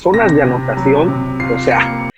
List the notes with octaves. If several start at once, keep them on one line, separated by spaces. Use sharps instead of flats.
C3 A#6
C3
F#3
C3
F4 C7
A#3 C#7